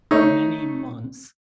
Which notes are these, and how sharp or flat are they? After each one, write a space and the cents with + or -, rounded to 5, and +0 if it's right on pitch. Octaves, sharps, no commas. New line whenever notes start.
A3 +0 D#4 +10 C#5 +0